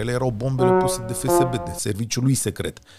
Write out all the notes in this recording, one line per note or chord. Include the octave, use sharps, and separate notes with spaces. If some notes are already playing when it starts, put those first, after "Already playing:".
F#3
F3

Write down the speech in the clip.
Ele erau bombele puse de FSB, de serviciul lui secret,